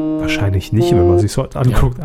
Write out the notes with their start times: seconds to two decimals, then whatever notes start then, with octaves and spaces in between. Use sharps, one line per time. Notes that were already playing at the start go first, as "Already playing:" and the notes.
Already playing: D#3
0.80 F3